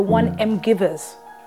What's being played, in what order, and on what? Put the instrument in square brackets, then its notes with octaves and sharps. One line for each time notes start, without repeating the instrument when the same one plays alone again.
[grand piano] F2 D3 F3